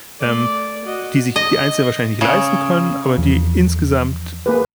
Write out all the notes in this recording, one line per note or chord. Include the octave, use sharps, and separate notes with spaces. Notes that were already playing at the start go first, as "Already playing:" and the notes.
A3 D5
F#4 D#5
D#5
C#3
E2 F3
A#3 G#4 B4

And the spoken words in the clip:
ähm, die sich die Einzelnen wahrscheinlich nicht leisten können, aber die insgesamt